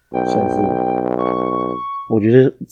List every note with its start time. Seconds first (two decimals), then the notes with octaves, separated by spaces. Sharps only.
0.13 B1 G5
1.18 C#6